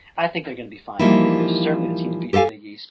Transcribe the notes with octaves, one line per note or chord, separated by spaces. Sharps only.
E3 F3 G3 A#3 D#4 E4
G4 A4 D#5 F5 G#5